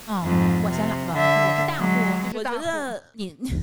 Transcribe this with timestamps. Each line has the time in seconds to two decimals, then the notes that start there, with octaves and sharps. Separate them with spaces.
0.23 F2 G#2
0.70 C3
1.13 D3 E5
1.79 F#3 G#3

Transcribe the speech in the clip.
嗯，我先来吧，我是大户啊你。是我觉户得你